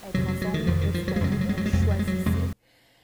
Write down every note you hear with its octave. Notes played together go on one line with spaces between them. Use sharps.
F2 C3 F#3
F#3
F#3
D#3
F2 C3 F3
D#3
F3
F#3
G#3
F#2 C#3 F#3
G#3
F#3
G#3
F#3
G#3
F2 C3 F#3
G#3
F#3
G#3
F#3
F2 C3 G#3